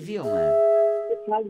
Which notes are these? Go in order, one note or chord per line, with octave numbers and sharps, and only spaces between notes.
G#4 E5